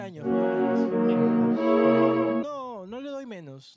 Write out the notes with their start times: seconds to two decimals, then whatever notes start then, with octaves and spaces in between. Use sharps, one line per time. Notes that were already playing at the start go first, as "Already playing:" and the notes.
0.23 F#3 A#3 C#4 F#4
0.91 D#3 F#3 A#3
1.59 A#3 E4 G#4 C#5